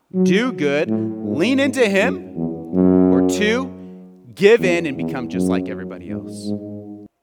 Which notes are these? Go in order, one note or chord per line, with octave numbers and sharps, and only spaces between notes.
F#3
A2
G#2
G#2
F#2
E2
F#2
E2
E2
F#2
G#2
G#2